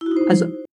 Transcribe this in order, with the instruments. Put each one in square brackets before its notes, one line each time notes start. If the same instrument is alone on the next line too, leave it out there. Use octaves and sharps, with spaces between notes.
[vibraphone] E4
F#4
D#4
C5